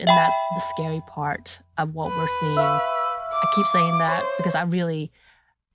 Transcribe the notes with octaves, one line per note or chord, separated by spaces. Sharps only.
E5 G5 B5
B4
E5 F5 C#6
D6
C5 C#5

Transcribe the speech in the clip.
And that's the scary part of what we're seeing I keep saying that because I really